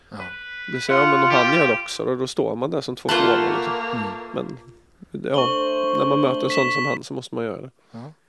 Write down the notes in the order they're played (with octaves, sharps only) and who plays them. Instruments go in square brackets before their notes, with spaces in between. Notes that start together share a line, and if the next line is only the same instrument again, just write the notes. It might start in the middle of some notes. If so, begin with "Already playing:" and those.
[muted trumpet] B4
[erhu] F4 [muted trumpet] F#5
[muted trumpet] G4
[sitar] A3 B4 [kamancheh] A#3 [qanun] F4 C5 F#5 [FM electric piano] A5
[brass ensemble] A3 D4 C5 [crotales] C#6 F#7 G7
[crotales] B6 E7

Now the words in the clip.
Ja. Det säger ja men om han gör det också då, då står man där som två förvånade liksom. Mm. Men ja, när man möter en sån som han så måste man göra det.